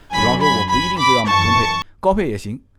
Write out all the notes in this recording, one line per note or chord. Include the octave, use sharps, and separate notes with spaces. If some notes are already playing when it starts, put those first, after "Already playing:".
F#2 D3 F#3 G#5 B5
G#5 B5
G#5 B5
B5 D6
F#2 E3 A5 C#6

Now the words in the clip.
比方说，我不一定就要买中配，高配也行